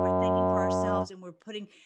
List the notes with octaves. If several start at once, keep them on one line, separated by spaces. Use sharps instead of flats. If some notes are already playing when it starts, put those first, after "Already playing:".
Already playing: F#2